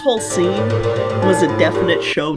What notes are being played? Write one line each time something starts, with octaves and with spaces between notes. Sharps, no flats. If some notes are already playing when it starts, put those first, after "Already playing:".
Already playing: D#4
D3
C3
A#2
A2
A#2
A#2
C3
A2
A#2 D#4
A2 F4
A#2 G4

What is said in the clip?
whole scene was a definite show